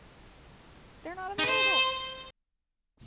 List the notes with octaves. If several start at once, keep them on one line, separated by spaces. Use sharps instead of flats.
D#4
B4
C5